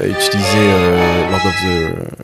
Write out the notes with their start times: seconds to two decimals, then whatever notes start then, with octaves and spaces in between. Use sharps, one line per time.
0.10 G4 D#5 A6
0.41 A4 C#5 D5 F5 D#6
0.96 D#4 F#4 A4 D5 F#5 G#5
1.29 G#5 E6 B6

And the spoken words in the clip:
utilisé euh, Lord of the,